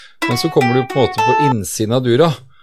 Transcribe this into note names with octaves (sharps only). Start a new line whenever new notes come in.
E4
F#4
G4
F#4
A4